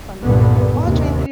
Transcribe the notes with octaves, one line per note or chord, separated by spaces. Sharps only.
C2 G2 A#2 D3 B3
D#2 C3